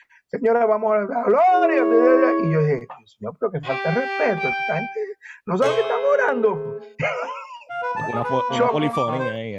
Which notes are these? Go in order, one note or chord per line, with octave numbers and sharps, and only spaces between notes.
E4 G#4 C#5
G4
G5
A3 G#4 C5
F5
B4
A5
G#4
B4
A#3
A3
A#3
D6
D#3
C5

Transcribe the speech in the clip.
señora, vamos a la gloria. Y yo dije, Señor, pero que falta de respeto. Esta gente no sabe que están orando. Una, una polifonía ahí.